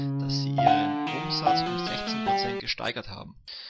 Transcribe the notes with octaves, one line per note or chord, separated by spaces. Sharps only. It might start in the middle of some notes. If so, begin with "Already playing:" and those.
Already playing: C#3
F5
D3 F#5
D#3
E3 F#5
F3
G#3
A3
G3 G5